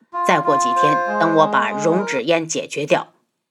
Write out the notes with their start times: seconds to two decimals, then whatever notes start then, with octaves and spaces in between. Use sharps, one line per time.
0.13 F4
0.44 F4
0.76 C5
1.07 G#3
1.37 G#3
1.69 G#3
1.99 A#4